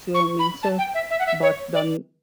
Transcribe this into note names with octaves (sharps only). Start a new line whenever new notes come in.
C#6
B5
A5
G5
E5
E5
F#5
E5
C#5
D5